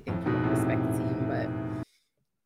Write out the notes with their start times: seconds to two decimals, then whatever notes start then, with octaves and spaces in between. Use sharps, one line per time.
0.08 F2 A2
0.26 G#2 B2
0.44 A2 C3